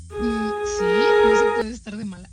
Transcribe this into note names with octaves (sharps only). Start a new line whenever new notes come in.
G#4
G#4 A#4